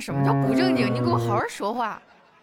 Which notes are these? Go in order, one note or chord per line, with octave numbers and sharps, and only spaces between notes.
C#3
C3
B2
A#2